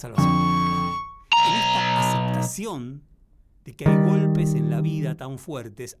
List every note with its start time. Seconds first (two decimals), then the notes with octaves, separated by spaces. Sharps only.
0.18 F2 D3 C#6
1.33 B1 A#5
3.86 D#3 G3